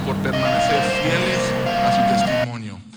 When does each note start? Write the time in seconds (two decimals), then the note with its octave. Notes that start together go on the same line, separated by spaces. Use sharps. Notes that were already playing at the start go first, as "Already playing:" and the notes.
Already playing: G2 D#3
0.33 D#5
0.44 A#2 G3 D#4 F5
0.59 F5
0.69 A#4
0.74 C5
0.90 C5
1.05 F2 C3 G3 A#3
1.15 C5
1.66 F2 C3 D#3 G3 A#3 F5
2.21 F5
2.27 D#3 C4 D#5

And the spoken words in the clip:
por permanecer fieles a su testimonio.